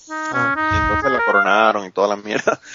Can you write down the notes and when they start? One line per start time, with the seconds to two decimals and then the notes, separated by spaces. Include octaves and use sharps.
0.10 D#4
0.34 C#4
0.56 D#4
1.03 G#4
1.19 A#4
1.33 F5
1.45 F#5
1.49 F5